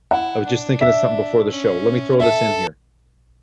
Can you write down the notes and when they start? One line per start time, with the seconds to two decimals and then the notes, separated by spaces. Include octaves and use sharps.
0.11 E4 F#5
0.46 D4
0.81 E5
1.50 C#4
2.20 A4 E5